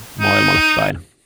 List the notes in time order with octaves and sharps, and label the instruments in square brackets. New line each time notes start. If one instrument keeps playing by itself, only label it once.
[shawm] D#4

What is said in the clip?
maailmalle päin.